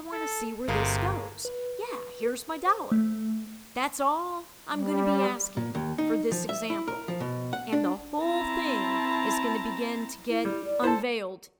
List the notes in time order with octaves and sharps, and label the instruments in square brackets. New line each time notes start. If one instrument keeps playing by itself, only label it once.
[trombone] A4
[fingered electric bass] G1 [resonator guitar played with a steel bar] A2 G#3 A#3 [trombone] C3
[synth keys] B4
C5
A3
[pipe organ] G3
[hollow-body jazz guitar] A#2
D#2
D#4
F3
E5
E4
A#4
F3
B2
F#5
D4
[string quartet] C4 E4 A5 A#5
[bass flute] E4
[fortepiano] G3
[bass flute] D5
[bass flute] E4 [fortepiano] A4 C5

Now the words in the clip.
want to see where this goes. Yeah, here's my dollar. That's all I'm going to be asking for this example. And the whole thing is going to begin to get unveiled